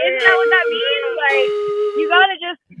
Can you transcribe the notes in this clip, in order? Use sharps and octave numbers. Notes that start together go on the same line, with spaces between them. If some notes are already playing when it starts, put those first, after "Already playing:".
A#4
G#4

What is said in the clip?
Isn't that what that means? Like, you gotta just